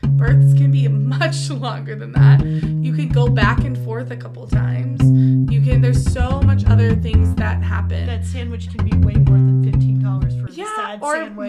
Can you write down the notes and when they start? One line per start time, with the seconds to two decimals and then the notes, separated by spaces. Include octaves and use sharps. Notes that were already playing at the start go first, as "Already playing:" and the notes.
0.03 C#3
0.27 C#3
2.16 C#3
2.39 D#3
2.63 D#3
3.10 C#3
3.26 C3
3.42 B2
3.58 B2
4.52 B2
5.00 C3
5.48 C#3
5.71 C3
5.95 F#2
6.06 F2
6.19 E2
6.30 F2
6.42 G2
6.66 G#2
6.90 E2
7.13 F2
7.37 F2
8.79 F#2
8.92 F2
9.02 B2
9.15 C#3
9.27 C3
9.73 C3
10.22 B2